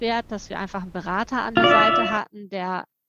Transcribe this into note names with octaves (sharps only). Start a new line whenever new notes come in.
F4
D5
E5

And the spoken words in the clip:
wert, dass wir einfach einen Berater an der Seite hatten, der